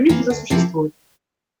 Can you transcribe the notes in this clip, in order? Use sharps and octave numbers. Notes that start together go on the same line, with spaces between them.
E3 A#3
D2
C3 F3 A#3 E4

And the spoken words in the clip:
у них уже существует.